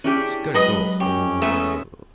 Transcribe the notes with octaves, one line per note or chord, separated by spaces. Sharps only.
C#4 D4 E4 G4 G#4
F#3 G#3 B4 D#5 D#6
C#4 G4
F#2 D#5
G#3 A3 B3 C#5 E5 A#5